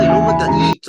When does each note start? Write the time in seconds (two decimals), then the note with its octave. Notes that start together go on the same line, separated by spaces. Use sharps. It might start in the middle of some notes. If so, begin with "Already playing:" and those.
Already playing: D#2 C#3 E3 E5
0.10 G#5
0.28 B5
0.48 C#3 E3 G#3 A#5